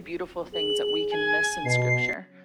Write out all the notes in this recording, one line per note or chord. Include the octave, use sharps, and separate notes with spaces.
G#4 F#7
G#5
B2 C7